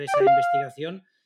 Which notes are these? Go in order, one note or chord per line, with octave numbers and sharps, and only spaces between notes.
G5
D5
G4
F5